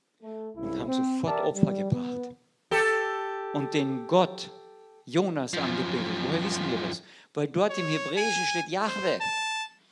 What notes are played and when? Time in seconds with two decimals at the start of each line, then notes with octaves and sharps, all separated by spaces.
0.22 A3
0.56 C2 C#3 E4
0.88 C4
1.26 G4 A#4 D5 E5 A5
1.56 G3
1.92 B3
2.71 G4 A4
5.54 F#2 F3
7.70 C#5
8.17 G#5
8.88 C5
9.21 A5